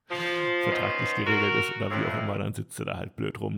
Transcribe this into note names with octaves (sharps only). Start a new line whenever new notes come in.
F3
B3 C#4 D#4 C5
F#4 A#4
F2 A2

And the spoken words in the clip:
vertraglich geregelt ist oder wie auch immer, dann sitzt du da halt blöd rum.